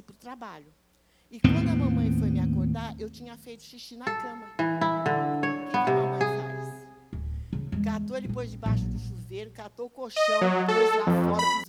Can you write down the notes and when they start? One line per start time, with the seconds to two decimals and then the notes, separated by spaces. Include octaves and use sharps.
1.44 D#2 A2 B3 C4
4.07 A4
4.59 E3
4.81 E4
5.06 D3
5.43 C#5
5.74 B3
5.87 C3
6.21 G#4
7.13 D1
7.53 C#3
7.72 E2 G#3
8.25 A#1 C4
8.66 A#1 F#3
10.16 D#5
10.41 F#3
10.68 A4
11.07 F2
11.39 B5